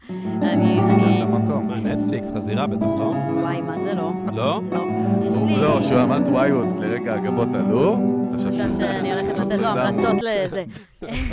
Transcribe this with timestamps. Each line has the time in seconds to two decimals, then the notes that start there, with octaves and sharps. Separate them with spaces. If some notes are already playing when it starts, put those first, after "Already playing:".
0.09 F#3
0.25 A2
0.41 A2 D4
0.53 C#4
0.57 F#3
0.65 F#4
0.74 A2 G4
0.89 G3 F#4
1.06 G3
1.21 A2
1.37 A2
1.52 A2
1.69 A2
1.84 A2 D4
2.01 G3
2.17 A2
2.33 A2
2.49 G3
2.65 A2
2.80 C#3 E4
2.96 C#3
3.12 C#3
3.28 E3
3.44 C#3
3.60 C#3
3.76 F#3 F#4
3.92 F#3
4.09 F#3
4.24 A2
4.40 F#3
4.57 F#3
4.72 E3 F#4
4.88 A2
5.05 G3
5.21 A2
5.36 A2
5.52 G3
5.68 C#3 E4
5.80 D4
5.84 C#3
5.91 B3
6.00 F#3 C#4
6.15 F#3 D4
6.27 C#4
6.32 F#3
6.40 E4
6.47 C#3 F#4
6.63 F#3 F#4
6.80 F#3
6.87 F#4
6.96 F#3
7.11 F#3 G4
7.27 B2
7.43 F#3
7.59 G3
7.76 B2
7.91 G3
8.08 G3
8.23 B2
8.39 G3
8.55 E3
8.72 G3
8.87 C#3
9.03 C#3 G4
9.19 E3
9.35 G3
9.51 G3
9.67 C#3
9.83 G3
9.98 G3 F#4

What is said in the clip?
אני, קח אני, למקום. מה, נטפליקס, חזירה בטח, לא? וואי, מה זה לא? לא? לא. יש לי... לא, כשהוא אמרת וואי, עוד לרגע הגבות עלו, חשב חשב שהוא... שאני הולכת לתת לו. המלצות לזה.